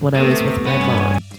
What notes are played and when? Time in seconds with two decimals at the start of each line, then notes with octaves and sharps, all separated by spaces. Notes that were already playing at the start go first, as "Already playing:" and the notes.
0.15 C3 A3 B3
0.66 G2 B3 C#4 G#5